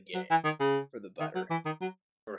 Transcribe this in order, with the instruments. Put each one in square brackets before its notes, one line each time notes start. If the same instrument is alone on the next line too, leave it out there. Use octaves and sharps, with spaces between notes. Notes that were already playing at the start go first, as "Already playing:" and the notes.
[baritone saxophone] F#3
E3
D#3
C#3
D#3
F#3
E3
D#3
F#3